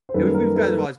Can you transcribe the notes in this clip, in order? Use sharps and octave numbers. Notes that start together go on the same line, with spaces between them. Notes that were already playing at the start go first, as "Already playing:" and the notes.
C5
F#2 D#3 G3 A#3 A4 B4
A#4
A4 B4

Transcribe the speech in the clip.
and we've, we've guys have always